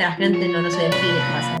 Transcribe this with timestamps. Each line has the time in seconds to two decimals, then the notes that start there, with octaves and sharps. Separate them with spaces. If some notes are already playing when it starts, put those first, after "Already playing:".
0.17 F3 C#4 F4
0.34 C#5
0.74 D5 A5
0.92 C3 B4 B5
1.19 A#2 A5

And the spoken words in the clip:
de la gente no, no se define en base a